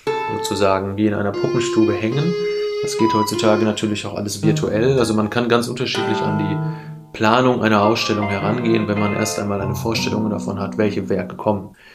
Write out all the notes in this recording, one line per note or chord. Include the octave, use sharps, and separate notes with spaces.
A4
F4
G#4
B5
F4
D#3
E2
G#5
A2 G3
D#3
F4 D6
G#3 C5 D#5 D6
F5 A#5 C6
D#3 F3 F#3 G#3 E4
E3 F3 C5
A4 C5 D#5 F5 A5
F#2 C3
F#3 B3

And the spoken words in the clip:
sozusagen wie in einer Puppenstube hängen. Das geht heutzutage natürlich auch alles virtuell. Also man kann ganz unterschiedlich an die Planung einer Ausstellung herangehen, wenn man erst einmal eine Vorstellung davon hat, welche Werke kommen.